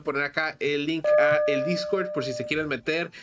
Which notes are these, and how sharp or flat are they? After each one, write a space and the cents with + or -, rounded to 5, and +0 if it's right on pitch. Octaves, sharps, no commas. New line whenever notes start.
D5 +40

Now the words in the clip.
poner acá el link a el Discord por si se quieren meter.